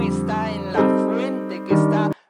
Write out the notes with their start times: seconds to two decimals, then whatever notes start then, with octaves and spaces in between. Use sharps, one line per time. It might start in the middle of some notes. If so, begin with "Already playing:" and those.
Already playing: F2 D3 G3 C4
0.75 G3 C4 D#4 A4
1.70 D#3 G3 D4